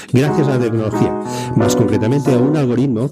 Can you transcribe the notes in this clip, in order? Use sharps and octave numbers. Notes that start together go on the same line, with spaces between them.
G#3 D#4 F#4
A#2
G#3 D#4 F#4
B2
F#3 B3 D4 F4
B2
F#3 B3 D4 F4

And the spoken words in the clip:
gracias a la tecnología. Más concretamente a un algoritmo